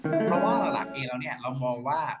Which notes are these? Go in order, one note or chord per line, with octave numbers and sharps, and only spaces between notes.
D#3
E4
A3
F#3
C#4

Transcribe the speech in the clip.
เพราะว่าหลักๆเองแล้วเนี่ยเรามองว่า